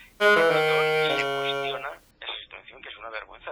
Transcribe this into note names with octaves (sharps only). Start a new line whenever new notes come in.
G#3
E3
D#3
C#3